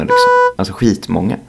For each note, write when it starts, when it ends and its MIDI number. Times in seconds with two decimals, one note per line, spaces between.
0.09 0.47 71